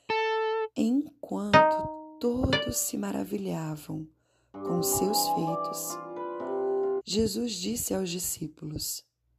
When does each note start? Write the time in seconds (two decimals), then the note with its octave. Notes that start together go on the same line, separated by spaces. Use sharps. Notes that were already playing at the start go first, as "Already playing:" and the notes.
0.10 A4
1.53 D#4
2.53 D5
4.54 G2
4.66 C4
4.91 E3
5.08 G#5
5.47 D5
5.90 F4
6.16 B4
6.40 C3
6.83 F4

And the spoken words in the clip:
Enquanto todos se maravilhavam com seus feitos, Jesus disse aos discípulos: